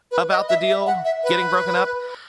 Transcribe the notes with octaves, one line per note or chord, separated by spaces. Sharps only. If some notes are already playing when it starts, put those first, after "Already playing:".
B4
D#5
E5
E5
F#5
E5
B4